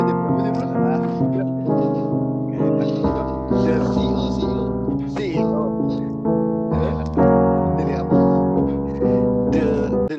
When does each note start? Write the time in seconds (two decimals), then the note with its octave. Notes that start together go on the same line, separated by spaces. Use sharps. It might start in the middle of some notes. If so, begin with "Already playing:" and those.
Already playing: C3 F3 A#3
0.29 C3
0.75 F3 A#3
1.20 C3
1.66 D#3 G#3 C#4
2.12 C3
2.58 D#3 G#3 C#4
3.04 C2
3.50 B2 G3
3.96 C2
4.42 B2 G3
4.88 C#3
5.34 E3 A3
5.80 C#3
6.25 E3 A3
6.71 D#2
7.17 C#3 F#3 A#3 C#4
7.63 D#2
8.10 C#3 F#3 A#3 C#4
8.55 C#2
9.01 B2 G3 B3
9.47 C#2
9.92 G3 B3